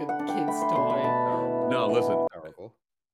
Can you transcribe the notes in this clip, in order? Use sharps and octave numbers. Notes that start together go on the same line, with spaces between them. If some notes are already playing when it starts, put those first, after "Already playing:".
Already playing: D3 B5
F#5
D4
G5
A3 B5
C6
B2 C6
B5
B2 A5
E4
B3
E3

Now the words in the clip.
a kid's toy. terrible. no, listen, terrible.